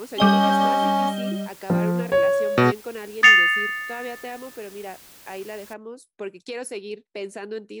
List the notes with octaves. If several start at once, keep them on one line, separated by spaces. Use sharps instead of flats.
G3 C#4 D#5 G7
F3
C#5
B2
D#6 A6 C7 C#7 F7